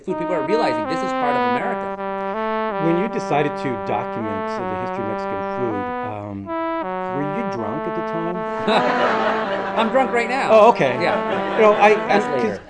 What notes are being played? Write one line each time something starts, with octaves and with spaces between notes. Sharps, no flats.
D#4
D#4
C4
B3
G3
G3
A3
G3
G3
A3
F#3
G3
B3
E4
F#3
G3
A3
A3
B3
A3
G3
A3
G3
A3
B3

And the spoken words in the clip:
food. People are realizing this is part of America. When you decided to document the history of Mexican food, um, were you drunk at the time? I'm drunk right now. Oh, okay. Yeah. You know, I, That's I, later.